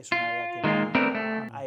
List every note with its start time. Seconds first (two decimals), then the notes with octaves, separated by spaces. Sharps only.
0.12 F4
0.64 D#3 G#3 A#3 F4
0.95 A3 B3 C4 D4 A#4
1.15 A3